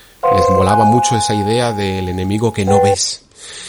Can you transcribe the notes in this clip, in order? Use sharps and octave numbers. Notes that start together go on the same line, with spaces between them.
B4 C5 F5 F#5 C6
G#5 F#6
B4 F#5 G5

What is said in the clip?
les molaba mucho esa idea del enemigo que no ves.